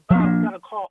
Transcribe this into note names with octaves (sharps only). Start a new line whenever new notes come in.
F3 A#3 B3 D4